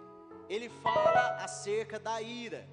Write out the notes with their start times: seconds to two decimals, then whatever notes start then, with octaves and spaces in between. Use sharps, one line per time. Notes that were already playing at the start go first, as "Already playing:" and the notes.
0.86 B5
0.96 D#5
1.06 E5
1.15 F#5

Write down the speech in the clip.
ele fala acerca da ira.